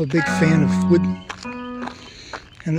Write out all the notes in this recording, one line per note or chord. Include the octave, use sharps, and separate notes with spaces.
C#4
F#2 F#3 B3
B3